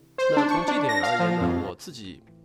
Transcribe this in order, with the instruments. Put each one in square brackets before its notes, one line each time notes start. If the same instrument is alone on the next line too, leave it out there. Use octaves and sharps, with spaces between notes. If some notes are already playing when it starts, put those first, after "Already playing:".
[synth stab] C5
D4
C#6
D4
A#6
F5
F3
F2